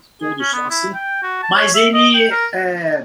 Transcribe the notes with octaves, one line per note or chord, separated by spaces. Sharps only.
G#4
C#4
B3
E4
G5
F#4
A5
C#5
E5
D#5
G5
A#4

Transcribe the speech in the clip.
que todos são assim, mas ele. É,